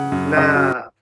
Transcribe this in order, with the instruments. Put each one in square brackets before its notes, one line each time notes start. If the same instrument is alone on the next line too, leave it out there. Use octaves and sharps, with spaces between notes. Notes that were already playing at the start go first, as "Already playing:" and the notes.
Already playing: [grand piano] C#3 [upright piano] F#5
[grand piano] F#2
[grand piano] C#3 [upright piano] D#5
[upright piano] F#4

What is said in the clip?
na